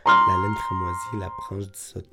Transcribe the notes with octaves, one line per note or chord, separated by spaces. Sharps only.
A#5 C6 F6